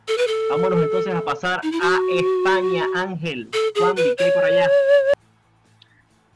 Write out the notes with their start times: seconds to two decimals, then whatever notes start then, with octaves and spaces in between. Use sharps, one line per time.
0.08 A4
0.18 B4
0.27 A4
1.63 D#4
1.72 E4
1.81 F#4
3.53 A4
3.75 G#4
3.97 B4
4.18 C#5